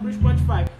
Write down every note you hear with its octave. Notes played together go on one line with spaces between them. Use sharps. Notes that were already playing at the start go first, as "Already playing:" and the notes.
Already playing: G#3
E1 E2 C#3